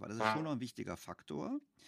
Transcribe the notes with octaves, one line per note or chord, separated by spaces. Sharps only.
A2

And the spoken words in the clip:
Weil das ist schon noch ein wichtiger Faktor,